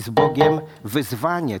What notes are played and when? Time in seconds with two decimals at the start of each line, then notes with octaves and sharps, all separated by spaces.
0.17 D#3
0.41 D#3